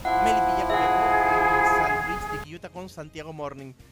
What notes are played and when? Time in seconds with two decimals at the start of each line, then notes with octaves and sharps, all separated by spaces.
0.05 F3 E4 F#5
0.70 G#4 E5 F#5